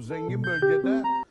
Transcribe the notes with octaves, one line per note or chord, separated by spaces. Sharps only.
A4
B2
G6
G4
C4
A#5